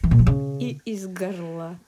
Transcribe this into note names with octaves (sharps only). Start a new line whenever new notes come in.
E3
A#2
F3
C#3